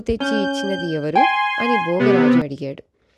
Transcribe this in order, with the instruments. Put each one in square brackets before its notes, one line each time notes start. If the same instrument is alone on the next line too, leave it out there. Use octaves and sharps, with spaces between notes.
[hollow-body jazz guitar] C#4 [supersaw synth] G6
[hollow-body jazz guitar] G5 [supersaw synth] G#5 C6
[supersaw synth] C3 B3